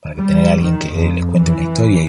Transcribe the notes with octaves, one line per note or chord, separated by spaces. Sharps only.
G3
D#3
F2
E3